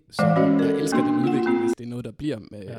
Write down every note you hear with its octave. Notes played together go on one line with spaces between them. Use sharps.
E3 G#3 C5 D5 F5 F#5
C#4 F#4 C#5 D#5
A4 A#4
A#3 D4 F#4 C6
F4 F#5
A#3 C4 F4